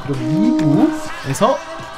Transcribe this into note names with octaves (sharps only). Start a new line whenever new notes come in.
D#4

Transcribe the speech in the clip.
그럼 2부에서